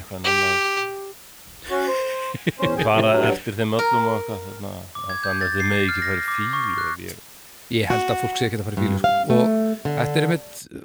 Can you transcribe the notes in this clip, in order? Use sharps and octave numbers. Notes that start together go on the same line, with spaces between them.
G4
C#4 F#4
C5
E2 C#4 C5
D2 G#4 G5 G#5
A2 C3
G2 F#3
A#4
D6
G#6
G6
A6
C7
F6
A#6
D6
C#6
F#6
F#4
G2
F5
A3
D3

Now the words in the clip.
eitthvað en að fara eftir þeim öllum og eitthvað þannig að, að þið með ekki fara í fílu ég, ég held að fólk sé ekki að fara í fílu sko. og þetta er einmitt